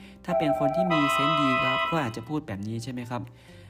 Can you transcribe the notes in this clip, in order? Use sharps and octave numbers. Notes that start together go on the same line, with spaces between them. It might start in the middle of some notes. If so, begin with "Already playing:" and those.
E5 G5
E5 B5 C6 D#6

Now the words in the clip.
ถ้าเป็นคนที่มีเซนส์ดีครับก็อาจจะพูดแบบนี้ใช่ไหมครับ